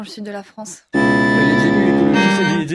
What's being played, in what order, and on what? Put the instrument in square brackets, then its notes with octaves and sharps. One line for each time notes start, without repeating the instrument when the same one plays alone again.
[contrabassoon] C#2 [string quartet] B2 E4 A6
[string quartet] G3 A#3 G6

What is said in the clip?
le sud de la France? Les élus écologistes, les